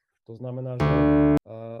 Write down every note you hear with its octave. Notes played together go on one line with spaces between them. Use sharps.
D2